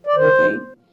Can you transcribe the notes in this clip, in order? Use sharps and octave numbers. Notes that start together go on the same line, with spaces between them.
D5
D#3 C5